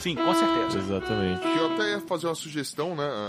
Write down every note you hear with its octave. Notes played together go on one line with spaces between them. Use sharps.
E4
F#4
E4